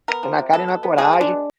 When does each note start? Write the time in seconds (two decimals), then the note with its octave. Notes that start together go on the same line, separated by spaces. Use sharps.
0.08 B3 A#4
0.23 F3
0.38 C3
0.53 B3 A4
0.68 B2
0.83 B3
0.98 G#3 G#4
1.13 G#3
1.21 D4
1.28 B2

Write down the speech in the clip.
é na cara e na coragem,